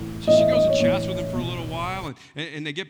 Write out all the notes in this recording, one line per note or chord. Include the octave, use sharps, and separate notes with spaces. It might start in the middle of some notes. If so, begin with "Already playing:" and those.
Already playing: A2 E3
A2 E3 D#5 E5
D#5
D#5
C#5
A2 E3 C#5
B2